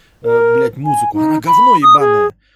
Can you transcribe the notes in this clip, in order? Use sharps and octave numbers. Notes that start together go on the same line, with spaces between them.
A#4
G#5
D#4
B5
D#6
G#4